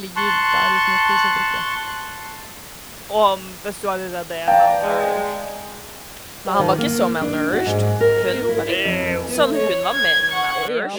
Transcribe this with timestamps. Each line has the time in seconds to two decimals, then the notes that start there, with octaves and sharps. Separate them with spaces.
0.16 A5 C6 C#6 F#6
4.48 D5 F5 G5 A5 A#5
4.81 G#3
6.59 D#3
6.78 A#3
7.21 D4
7.53 F#4
7.66 G#2
8.01 A#4
8.49 E4
8.85 F2
9.54 C#5
9.91 G#6
10.32 F#5 C#6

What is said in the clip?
ligger der uten å spise og drikke. Og um, hvis du allerede er malnourished Men han var ikke så malnourished. Hun Jo. var litt, Sånn, hun var mer enn Ja, malnourished.